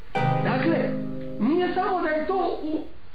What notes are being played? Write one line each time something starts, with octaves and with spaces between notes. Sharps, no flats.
C3 D#3 G#3 B4 G5